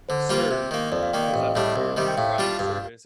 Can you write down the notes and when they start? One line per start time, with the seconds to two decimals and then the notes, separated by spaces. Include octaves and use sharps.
0.09 D3 C5
0.29 G3 A#3 F4
0.51 C3
0.71 D#3 A#3
0.92 F2 D5
1.03 F5
1.13 D#3 A#3 G5
1.23 F5
1.33 A1 D#5
1.55 A2 G3 D4
1.76 C2
1.97 C3 D#3 G3
2.08 G5
2.17 A2 F5
2.38 G3 D4 F4
2.59 G2